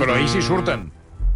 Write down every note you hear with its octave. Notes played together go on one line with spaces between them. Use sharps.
A#2